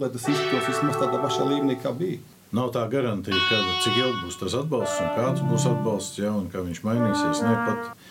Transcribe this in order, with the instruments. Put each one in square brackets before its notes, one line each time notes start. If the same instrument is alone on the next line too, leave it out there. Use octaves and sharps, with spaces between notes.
[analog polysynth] F#4 G4 A4 E5
[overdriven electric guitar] F#4
[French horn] D4 [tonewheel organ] E5
[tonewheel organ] C#3 F3 [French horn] D4
[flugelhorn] D4
A#3